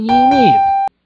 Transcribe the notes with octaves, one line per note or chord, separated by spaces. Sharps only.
G5
G5